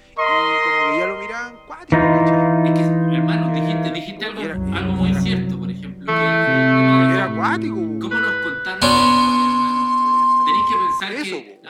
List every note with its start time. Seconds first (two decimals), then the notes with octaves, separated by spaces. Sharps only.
0.18 A#4 D#5 C6
1.92 E3 D#4 F4
4.52 C2 F#2 F#3
6.08 E3 A3
6.47 C3
7.28 A2
8.11 B4
8.82 B3 C#4 D4 C6